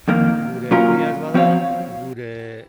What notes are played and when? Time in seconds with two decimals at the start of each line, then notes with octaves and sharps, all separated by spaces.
0.08 F2 D#3 A#3
0.71 A#2 F#3 C#4 F4 A#4
1.34 F3 C4 F#4 C#5 F5